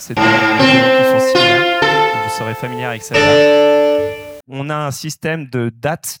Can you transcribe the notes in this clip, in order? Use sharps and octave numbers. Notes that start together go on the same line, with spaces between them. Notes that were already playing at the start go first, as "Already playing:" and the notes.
G#2
C4
F4
A4
D4 A4 D5